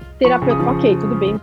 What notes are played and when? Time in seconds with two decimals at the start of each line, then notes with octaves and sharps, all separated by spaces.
0.24 F3 C#6
0.42 C#3
0.50 D#6
0.59 F3